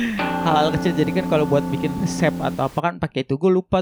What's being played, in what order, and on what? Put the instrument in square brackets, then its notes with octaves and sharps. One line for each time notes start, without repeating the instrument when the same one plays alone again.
[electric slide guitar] F2 D4 G5